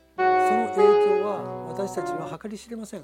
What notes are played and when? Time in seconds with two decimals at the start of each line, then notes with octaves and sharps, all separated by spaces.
0.19 G#2 F#3 F#4
0.78 G#2 F#3 G#4
1.36 B2 F#3
1.95 F#2 D3 F#3 F4